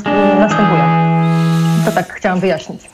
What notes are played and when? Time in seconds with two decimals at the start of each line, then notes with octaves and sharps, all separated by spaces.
0.06 G#3 D4
0.51 E3 G#4 G6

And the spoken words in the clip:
następują. To tak chciałam wyjaśnić.